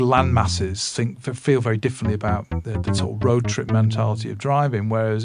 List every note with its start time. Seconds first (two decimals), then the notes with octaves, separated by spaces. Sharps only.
0.17 F2
2.05 F#2
2.28 F2
2.52 E2
2.75 F2
2.87 G2
2.98 F#2
3.21 G2
3.45 G#2
3.69 A2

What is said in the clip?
land masses think feel very differently about the, the sort of road trip mentality of driving. Whereas